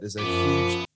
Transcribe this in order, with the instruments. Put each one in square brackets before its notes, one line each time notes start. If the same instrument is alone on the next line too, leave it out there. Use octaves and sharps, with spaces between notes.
[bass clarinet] F#2 [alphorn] F3 [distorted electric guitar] B3 [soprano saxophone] D6